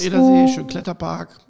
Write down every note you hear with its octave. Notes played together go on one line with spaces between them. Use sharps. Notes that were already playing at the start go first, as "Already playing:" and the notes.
C4